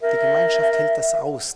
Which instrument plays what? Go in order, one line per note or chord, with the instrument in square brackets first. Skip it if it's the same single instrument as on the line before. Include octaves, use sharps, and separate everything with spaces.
[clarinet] A#4 [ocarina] E5